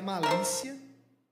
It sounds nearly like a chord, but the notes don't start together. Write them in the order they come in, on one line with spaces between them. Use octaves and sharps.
A#4 E5 D4 C5